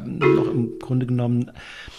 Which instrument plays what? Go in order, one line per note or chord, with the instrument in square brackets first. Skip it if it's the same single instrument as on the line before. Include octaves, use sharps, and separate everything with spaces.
[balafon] E4 F#4 G#4 A4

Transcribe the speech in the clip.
noch im Grunde genommen